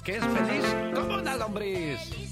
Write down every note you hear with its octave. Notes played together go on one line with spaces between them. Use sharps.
C3 A#3
A3
G#3
F3
A3
F3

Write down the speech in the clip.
¿Qué es feliz? Como una lombriz.